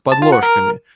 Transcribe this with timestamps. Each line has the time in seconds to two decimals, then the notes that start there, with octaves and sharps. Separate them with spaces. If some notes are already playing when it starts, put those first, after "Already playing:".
0.12 A5
0.22 F4
0.32 F#5
0.43 A#4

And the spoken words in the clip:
подложками,